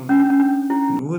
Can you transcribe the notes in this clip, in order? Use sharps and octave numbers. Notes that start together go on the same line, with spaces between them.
C#4
D4
C#4
D4
E4